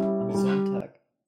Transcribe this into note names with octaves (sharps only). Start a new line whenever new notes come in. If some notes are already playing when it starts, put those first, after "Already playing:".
Already playing: G3 C#4 E4
G3